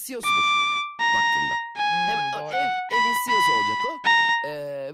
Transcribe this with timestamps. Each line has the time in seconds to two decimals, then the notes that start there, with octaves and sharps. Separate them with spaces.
0.25 D6
1.00 A#5
1.76 G#5
2.52 F#5
2.90 B5
3.29 B5
4.05 A#5